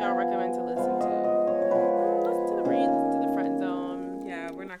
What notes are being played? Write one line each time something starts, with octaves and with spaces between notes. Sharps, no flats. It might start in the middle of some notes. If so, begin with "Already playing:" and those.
Already playing: F3 B3 G#5
F3 G#3 B3 F5
D#5
D#5
C#5
C#5
F3 G#3 B3 B4
D#3 A#3 C#4 G#4